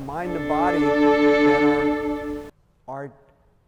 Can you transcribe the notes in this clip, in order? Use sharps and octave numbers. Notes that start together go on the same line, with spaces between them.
D4 A4